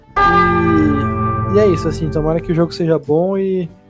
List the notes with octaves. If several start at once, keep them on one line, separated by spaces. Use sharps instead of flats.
F1 A2 G4 G#5 A5